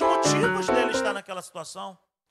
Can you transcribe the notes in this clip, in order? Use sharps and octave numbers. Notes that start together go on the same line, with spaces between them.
E4 G4 A4 C5 G#5 B5
D3 G#3 D4 F#4
F#3 F#6
B3 C4 E4 F#4 A4
C4 A#4